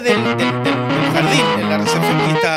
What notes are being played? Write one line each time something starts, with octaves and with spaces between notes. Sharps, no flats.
G#3
A#2
A#3
B2 B3
B2 C#4
D#3 C#4
C#4
D#3 E4
G4
G#2 B4
G#2
E2 A#4
G#4
D#3
G#4
A#4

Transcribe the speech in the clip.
del, del jardín, en la recepción, y está